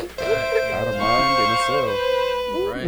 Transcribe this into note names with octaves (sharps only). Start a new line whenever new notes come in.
C5 E5 D7
F5 C#6
B4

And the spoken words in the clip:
Out of mind, in a cell. Right.